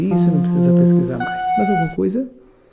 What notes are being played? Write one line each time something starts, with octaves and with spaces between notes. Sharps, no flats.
F3
F#5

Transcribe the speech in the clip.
isso e não precisa pesquisar mais. Mas alguma coisa?